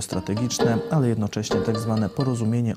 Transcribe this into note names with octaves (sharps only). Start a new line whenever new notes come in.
D#4
D4
D2 C3 D#3 G3 A4
D2 C3 D#3 G3 C5
D5
D#5
D5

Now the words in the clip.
strategiczne, ale jednocześnie tak zwane porozumienie